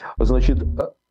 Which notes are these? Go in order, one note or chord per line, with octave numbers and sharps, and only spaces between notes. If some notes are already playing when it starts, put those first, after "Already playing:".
F#1
F1
D#2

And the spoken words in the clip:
Значит,